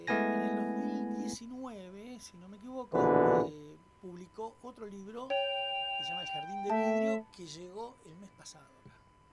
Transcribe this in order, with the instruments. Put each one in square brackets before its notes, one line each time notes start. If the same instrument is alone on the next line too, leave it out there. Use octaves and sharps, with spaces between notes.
[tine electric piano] G#3 A3 B3 E4 G#5 A#6
[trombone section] A#1 B2 D3 E3 B4
[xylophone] C#5 [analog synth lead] G5 [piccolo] F7
[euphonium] A3 [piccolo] E5 [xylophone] A5